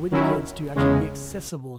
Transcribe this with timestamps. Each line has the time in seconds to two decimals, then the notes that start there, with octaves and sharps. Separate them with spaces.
0.11 D#3 F#3 C#4 E4
0.75 E2 C#3 G#3 C#4